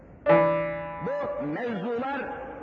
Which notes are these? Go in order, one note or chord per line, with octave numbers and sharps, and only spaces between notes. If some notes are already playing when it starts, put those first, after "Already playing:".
E3 D4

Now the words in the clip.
bu mevzular